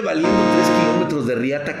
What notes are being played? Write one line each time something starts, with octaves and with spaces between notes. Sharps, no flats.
A#2 D#4 C5